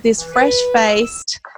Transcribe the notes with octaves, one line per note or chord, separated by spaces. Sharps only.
E3
B4
E6